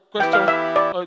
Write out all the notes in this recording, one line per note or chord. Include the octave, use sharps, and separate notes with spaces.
E3 B3 E4 G4 B4 G5
F5
E5
D5